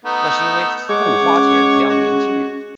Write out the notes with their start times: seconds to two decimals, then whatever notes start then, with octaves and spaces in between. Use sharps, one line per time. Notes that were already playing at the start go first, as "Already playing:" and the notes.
0.05 A3 B3 D#4
0.90 G#3 C#5 F#5 D6
1.20 C#4
1.89 F#4